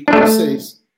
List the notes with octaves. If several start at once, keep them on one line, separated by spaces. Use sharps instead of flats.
D4
A3
D4
A3